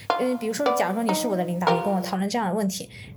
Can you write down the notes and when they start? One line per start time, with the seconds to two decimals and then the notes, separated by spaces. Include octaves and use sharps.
0.10 F4
0.66 B3 D5
1.09 D#4
1.67 F4 G4 A#4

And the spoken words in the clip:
嗯，比如说，假如说你是我的领导，你跟我讨论这样的问题，